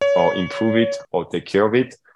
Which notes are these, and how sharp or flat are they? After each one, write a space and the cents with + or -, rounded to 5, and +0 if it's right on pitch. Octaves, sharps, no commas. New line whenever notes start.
C#5 +25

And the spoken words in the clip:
or improve it or take care of it,